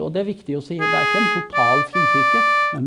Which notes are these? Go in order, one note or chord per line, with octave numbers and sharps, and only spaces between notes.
G#4
D5
D5